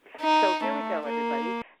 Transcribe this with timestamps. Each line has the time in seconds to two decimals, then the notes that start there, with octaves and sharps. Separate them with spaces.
0.22 D#4
0.63 A3
1.06 A#3